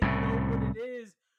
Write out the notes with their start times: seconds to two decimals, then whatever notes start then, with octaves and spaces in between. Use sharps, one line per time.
0.02 C2 A2 C#3